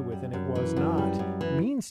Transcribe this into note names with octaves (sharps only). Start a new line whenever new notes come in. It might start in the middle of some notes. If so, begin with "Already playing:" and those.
Already playing: F#2
G3
F#2
E3
F#2
G3
F#2
E3